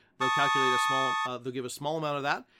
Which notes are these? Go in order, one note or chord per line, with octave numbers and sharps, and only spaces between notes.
A5 C#6 D#6